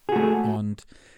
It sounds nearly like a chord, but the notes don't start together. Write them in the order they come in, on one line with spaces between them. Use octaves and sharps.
G#4 F#4 A3